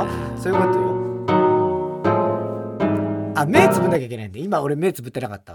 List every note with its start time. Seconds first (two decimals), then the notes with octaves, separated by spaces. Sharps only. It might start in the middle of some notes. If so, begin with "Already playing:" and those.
Already playing: A#2 G3 C4
0.53 A#2 F#3 B3 D4
1.28 D#3 F#3 B3
2.04 A2 F3 G#3 C4
2.80 G#2 E3 G3
3.55 C3 E3 G3 A#3